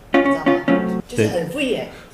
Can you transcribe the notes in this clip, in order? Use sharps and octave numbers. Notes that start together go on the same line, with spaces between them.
C#4 F4
C#4
C#4 F4
C3 F#3 A3 C4 C#4 F4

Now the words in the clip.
你知道吗？就是很 free 耶，